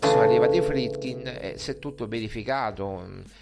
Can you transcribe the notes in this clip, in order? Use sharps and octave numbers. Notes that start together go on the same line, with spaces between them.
C#3 E3 A3 D4 G#4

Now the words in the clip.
sono arrivati i Fritkin, eh, si è tutto verificato.